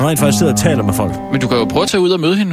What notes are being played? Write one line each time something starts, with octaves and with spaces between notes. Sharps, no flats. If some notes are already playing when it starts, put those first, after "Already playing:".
Already playing: G4
G#2
C4
G3
C4